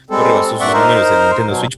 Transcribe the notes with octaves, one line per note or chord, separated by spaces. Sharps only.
G3 G#3 C4 A4
C4
G2 A#2 D5 E5 F#5 C#6
D#4 A#4 C5
B2 F#3